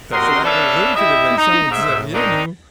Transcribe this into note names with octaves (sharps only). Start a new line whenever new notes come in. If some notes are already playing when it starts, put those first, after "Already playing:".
C3 F#4 A#4 D#5 C6
B3 C#4 D4 A4 E5 F5
E4 G4 D#5 E5
D#4
G#2 E5
D#3 C4 D4 D#4